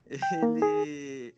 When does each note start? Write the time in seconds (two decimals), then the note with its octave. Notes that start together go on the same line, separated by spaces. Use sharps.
0.22 G5
0.43 A#3
0.62 G#4